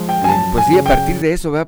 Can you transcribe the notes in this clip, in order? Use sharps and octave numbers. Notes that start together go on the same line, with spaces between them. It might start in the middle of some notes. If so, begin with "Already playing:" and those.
Already playing: F3 G#3
G5
G#5
F#2 A5
G#5
C#3
G5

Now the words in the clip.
bien. Pues sí, a partir de eso, ¿verdad?